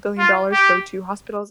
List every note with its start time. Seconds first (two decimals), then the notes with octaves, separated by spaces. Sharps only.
0.19 F4
0.52 G4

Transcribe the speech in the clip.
billion go to hospitals